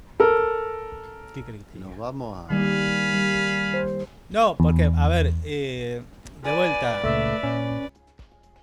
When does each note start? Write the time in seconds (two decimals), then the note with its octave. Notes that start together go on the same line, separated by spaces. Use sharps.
0.20 A4 A#4
2.50 D#3 G3 A#3 F5 G#5 B5
3.13 G3
3.74 C5
4.60 E2
6.44 B4 D5 G#5
7.04 C#2 A#2 C#3 A3 E5
7.43 A#2 C#4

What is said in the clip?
¿Qué crees que te diga? Nos vamos a. No, porque, a ver, eh, de vuelta.